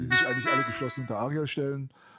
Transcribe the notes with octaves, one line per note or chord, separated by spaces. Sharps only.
F#4
E4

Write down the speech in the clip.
die sich eigentlich alle geschlossen hinter Ariel stellen.